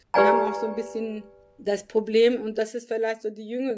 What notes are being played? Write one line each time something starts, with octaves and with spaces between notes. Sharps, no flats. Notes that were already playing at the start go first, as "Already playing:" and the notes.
G4 B4 D5 G#5 A#5